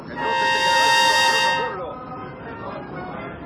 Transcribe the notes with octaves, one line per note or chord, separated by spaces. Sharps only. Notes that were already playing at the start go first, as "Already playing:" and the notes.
C5 A5 A#5